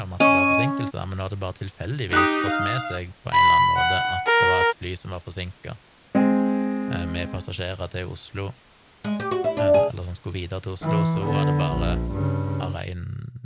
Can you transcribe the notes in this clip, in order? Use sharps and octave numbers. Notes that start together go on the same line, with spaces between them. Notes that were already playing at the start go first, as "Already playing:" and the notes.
C#4 D#5 G#5 C#6 D#7
D#4 G4 D#6 F#6
F5
B5
F#5
A#4
G#3 C4 G#4
G#3
G4
F#4
E4
D4
G#4
E3
D3 B3
A#1
G2 C#3